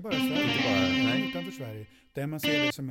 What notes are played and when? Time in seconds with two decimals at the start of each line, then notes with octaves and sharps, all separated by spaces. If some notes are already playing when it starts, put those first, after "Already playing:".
0.12 C4
0.35 D4
0.48 A#3
0.58 C4
2.44 D4